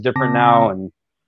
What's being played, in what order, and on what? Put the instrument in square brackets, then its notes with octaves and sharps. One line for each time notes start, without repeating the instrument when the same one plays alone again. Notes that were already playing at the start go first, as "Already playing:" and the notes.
[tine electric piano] C#3 C4 A5 D6 A#6